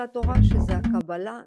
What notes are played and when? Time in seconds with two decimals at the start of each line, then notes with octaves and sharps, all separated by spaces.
0.23 E2
0.35 G#1 F2
0.51 D1
0.68 E2 G2
0.84 A#3